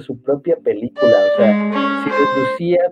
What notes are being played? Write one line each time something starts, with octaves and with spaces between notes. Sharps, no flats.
D5
G#3
C#4
C5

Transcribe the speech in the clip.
su propia película. O sea, si deslucía